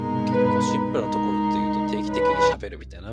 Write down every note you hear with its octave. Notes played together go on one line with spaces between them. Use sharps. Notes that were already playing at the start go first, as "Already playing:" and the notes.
Already playing: B2 G#3 D#4 A#4
B4
G#3 D#4 A#4
E3 G#3 C#4 B4